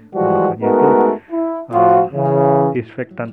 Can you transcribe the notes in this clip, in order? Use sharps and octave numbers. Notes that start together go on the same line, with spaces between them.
E3 F3 G3 G#3 F#4
G#3 A3 B3 D#4 F#4 A#4
E4
F3 F4 F#4
C#3 E3